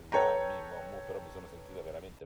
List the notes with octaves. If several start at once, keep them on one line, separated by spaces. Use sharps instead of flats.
A4 B4 C#5 G5 A#5